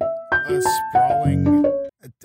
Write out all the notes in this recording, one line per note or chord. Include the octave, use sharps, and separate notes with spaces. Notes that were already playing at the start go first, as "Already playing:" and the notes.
E5
G6
F#4
A5
F#5
F5
F#1
D4
C#5